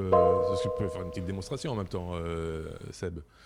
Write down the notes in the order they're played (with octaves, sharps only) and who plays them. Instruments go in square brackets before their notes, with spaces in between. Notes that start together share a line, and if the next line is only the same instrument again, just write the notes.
[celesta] A#4 B4 D#5 F5 C6